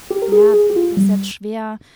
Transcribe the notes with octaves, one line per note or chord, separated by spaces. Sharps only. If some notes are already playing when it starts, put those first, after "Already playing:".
G4
A#4
G#4
G#4
G4
F4
G3